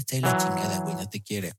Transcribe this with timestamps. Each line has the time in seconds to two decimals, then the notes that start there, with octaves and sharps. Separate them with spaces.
0.23 E3 F#3 A#5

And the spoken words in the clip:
está ahí la chingada, güey, no te quiere.